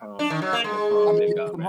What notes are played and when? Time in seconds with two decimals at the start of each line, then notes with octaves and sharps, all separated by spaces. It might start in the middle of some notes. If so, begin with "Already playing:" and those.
0.19 D4
0.30 D#3
0.42 F#3
0.53 A#3
0.64 G#3